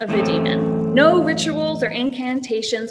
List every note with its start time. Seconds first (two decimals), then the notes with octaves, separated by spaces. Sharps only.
0.08 F#2 A2 E3 A3 C4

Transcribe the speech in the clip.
of the demon. No rituals or incantations